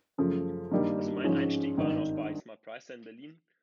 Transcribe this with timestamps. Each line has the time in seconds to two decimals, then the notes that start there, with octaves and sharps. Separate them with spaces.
0.18 F#2 C#3 F3 A3
0.72 G2 D#3 G3 A#3
1.24 G#2 F3 G#3 C#4
1.77 G#1 G2 D#3